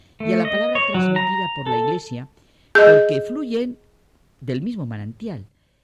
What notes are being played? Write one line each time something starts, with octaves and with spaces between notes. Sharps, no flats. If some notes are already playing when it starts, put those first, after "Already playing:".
A3
D#5
C#5
F#3
A#5
A4
G#4 D#5 G6